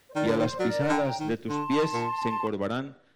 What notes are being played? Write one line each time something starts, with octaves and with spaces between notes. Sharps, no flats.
C5
D#3 A#4 D5
D3
D#3 C5
F#3 A#4 D5
D3 G5 A#5
D#3
D3 A5 C6
A#2